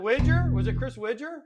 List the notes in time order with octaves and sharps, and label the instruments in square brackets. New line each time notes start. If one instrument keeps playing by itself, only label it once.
[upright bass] E1 B2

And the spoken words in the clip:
Widger? Was it Chris Widger?